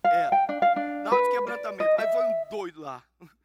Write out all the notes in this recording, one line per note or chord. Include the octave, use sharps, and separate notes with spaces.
F5
G5
D4
F5
D4
B4
D5
D#5
E5